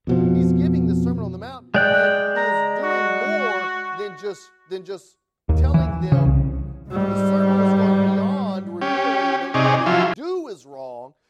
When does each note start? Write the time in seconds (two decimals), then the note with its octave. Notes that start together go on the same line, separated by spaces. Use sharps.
0.07 F2 B2 F3
1.74 G#3 D5 G5 F#6
2.37 A#5
2.83 F#4
5.49 D#2
5.74 E3
6.12 C#3
6.25 C2
6.89 G#2 G3
8.82 C#4 G4
9.54 C3 D#4 G#4 C#5 D5
9.86 F3 F#3 E4 F4